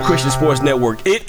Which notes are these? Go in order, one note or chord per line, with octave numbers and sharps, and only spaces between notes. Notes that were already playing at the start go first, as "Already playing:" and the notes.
Already playing: C3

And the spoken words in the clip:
Christian Sports Network. It